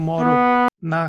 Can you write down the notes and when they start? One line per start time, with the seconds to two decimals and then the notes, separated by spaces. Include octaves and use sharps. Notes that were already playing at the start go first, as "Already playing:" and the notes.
0.21 B3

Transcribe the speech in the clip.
moro na